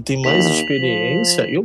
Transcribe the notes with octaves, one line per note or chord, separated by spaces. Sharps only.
D#2 B6 F7 F#7
F3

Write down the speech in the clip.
tem mais experiência, eu